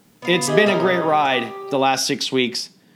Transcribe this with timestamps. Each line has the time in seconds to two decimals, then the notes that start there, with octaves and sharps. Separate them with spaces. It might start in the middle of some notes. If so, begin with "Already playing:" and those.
0.22 B3 F5
0.47 G4 G#4 D#5 E5
0.66 G3 C#4 A#4 D#5
1.25 G4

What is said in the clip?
it's been a great ride the last six weeks,